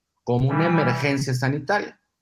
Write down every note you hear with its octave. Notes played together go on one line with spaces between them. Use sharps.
E3 G3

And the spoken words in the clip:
como una emergencia sanitaria.